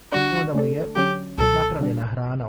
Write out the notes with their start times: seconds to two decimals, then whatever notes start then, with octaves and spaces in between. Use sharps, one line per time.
0.12 D3 G3 D4 F#4
0.54 D3 A3 D4 A4
0.96 D3 F#3 C#4 G4
1.38 C#2 B2 F#3 A4
1.81 D3 G3 D4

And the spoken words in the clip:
i onda mu je napravljena hrana